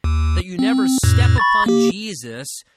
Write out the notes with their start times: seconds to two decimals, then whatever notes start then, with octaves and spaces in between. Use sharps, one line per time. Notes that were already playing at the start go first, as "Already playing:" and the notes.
0.04 D#2
0.59 C4
1.03 F2 A2
1.38 B5 C#6 A6
1.66 A#3 G4